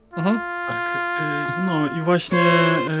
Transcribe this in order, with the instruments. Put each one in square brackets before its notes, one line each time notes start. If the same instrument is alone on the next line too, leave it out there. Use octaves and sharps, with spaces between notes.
[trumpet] F4
[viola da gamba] F4 C5 [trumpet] C#5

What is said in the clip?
Mhm. Tak, y, no i właśnie